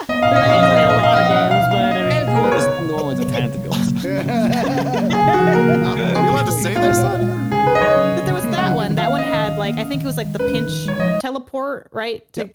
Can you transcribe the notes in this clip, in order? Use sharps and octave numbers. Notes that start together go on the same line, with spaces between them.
B3 D#5
A#2 F5
A#2 D#5
F3 F5
D#5
B3
F5
A#2
D#5
A#2 F5
F3 D#5
C#4 F#5
B2
F5
B2
F5
A#3
C#4 D#5
B2
B2
G#4
A#3 A#4
B4
B3 C#5
C#3
C#3
F#3
B3
C#3
C#3
F#3
A#3
C#3
C#4
F#3
A#3
C#3
C#4
F#3
A#3
C#3 G#4
C#3
F#4
F3
A#3 A#4
C#3
C#3
F3
B3 G#4
A#2
A#2
G#3
B3 F4
A#2
A#2
G#3
C#4
C#3 G#4
C#3 B4
D#5
F#3 C#5
C#4
C#3
C#3
F#3
C#4 F#5
D#3
D#3
F5
A#3
C#4 D#5
D#3
D#3
A#3
C#4
D#3
D#3
G#3
C#4 B4
D#3
D#3
G#3 C#5
F3 D#5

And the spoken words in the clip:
I mean, play a lot of games, but I mean, everyone is done the one with the tentacles. Are we allowed to say this on here? But there was that one. That one had like I think it was like the pinch teleport, right, to yep.